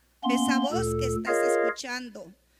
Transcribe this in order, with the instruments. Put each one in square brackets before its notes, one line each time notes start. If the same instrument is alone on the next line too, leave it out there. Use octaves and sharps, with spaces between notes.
[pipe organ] A#3 B3 C#4 C6
D2 A#2 A4
F4 G#4 A#4 C#5 D#5 F5